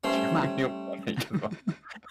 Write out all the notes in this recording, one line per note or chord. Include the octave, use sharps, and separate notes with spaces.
G3 A3 C#4 C5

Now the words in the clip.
まあよくはないけど。